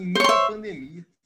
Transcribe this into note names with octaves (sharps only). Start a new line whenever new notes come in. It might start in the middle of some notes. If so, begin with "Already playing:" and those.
C5 C#5 E5 C6